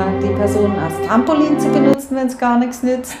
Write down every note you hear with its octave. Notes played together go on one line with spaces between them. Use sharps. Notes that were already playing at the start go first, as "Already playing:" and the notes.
Already playing: F#2 F#3 C4 G4
G4
D3 A3 C4 E4 F#4
G4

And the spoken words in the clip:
die Personen als Trampolin zu benutzen, wenn es gar nichts nützt.